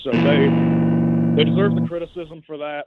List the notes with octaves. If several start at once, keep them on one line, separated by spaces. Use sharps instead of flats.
A#2 E3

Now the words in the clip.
So they they deserve the criticism for that.